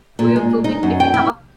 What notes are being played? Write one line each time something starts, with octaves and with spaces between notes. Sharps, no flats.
A#2
G#3
D#4
F#2
G5
E4